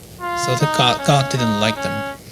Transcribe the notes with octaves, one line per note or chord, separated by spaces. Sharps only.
F4
D#4
C#4
D#4
C#4